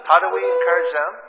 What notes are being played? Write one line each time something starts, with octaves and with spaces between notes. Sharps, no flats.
G#5
A#4
B4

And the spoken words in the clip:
How do we encourage them?